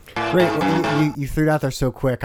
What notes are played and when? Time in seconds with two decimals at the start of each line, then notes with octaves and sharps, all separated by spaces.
0.16 A2
0.40 G#2
0.61 F#2
0.84 G#2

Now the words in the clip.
Great. Well, you, you, you threw it out there so quick.